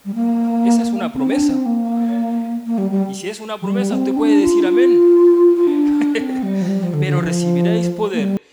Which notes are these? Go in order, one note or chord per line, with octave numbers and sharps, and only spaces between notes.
G3
A#3
C4
D4
C4
A#3
A#3
G3
G3
F3
G3
C4
D4
F4
D4
F4
F4
D4
C4
G3
F3
G3
F3
D3
D3
F3
A#3
G3